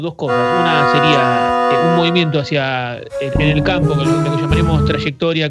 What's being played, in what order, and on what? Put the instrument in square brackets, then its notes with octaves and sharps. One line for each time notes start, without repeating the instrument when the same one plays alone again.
[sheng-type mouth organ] B3 F#4 B4 F5
[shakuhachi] C#5
[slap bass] F#1 D4
[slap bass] D#3 [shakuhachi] G#4
[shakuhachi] E4
[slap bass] D#2 G#2 D3 [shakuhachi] A4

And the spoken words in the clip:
dos cosas. Una sería eh, un movimiento hacia en el campo, lo que llamaríamos trayectoria,